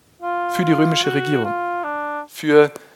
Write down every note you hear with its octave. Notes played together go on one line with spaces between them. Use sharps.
F4
F4
F#4
F4
D4